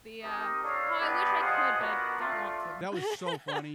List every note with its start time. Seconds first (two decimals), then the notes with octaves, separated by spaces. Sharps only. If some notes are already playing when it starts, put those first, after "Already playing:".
0.23 C4 D#4 G4 A#4 D#5
0.62 D4 F4 A4 C#5 F5
1.01 B3 D4 G4 B4 D#5
1.40 F4 G#4 C5 D#5 F#5
1.79 B3 D4 F#4 A#4
2.19 A3 D4 F4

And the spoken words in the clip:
the uh oh I wish I could, but I don't want to. That was so funny.